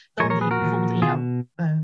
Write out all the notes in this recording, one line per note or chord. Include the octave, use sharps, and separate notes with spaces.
A#2 F3 A#4 C#5
A#4 C#5
G#4 B4
F#4 A#4
A#2 F3
B2 F4 G#4